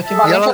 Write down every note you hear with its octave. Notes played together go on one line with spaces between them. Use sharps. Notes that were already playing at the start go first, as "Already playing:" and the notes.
G#4 A4 E5 A5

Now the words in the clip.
equivalente ela,